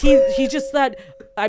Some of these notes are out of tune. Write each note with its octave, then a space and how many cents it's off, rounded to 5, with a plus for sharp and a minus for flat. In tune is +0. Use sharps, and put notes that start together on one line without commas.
C#5 -45